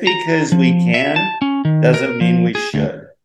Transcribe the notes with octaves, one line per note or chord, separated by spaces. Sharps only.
A#5
F3
E5
A5
C#4
D#3
A#4
F3
G#4
D2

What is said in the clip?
because we can doesn't mean we should.